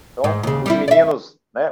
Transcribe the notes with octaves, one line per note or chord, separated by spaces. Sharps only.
G#2
D#2 C#3
G3 C4 E4
D5 E5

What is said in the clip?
Então, os meninos, né?